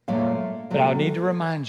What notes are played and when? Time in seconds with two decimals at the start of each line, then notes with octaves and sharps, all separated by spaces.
0.08 A#2 F#3 A3 F5
0.70 A#2 F#3 A3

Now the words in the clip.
But I'll need to remind